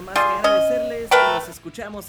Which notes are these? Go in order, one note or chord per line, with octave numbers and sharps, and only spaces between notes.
G3 F4 G#4
C#4 D#5
A3 A#4 B4 G5